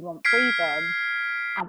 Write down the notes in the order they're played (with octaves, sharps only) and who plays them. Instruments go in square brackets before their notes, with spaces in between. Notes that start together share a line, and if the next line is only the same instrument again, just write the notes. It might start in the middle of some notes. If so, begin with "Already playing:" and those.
[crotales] F6 G#6 B6 C7 D7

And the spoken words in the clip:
want freedom and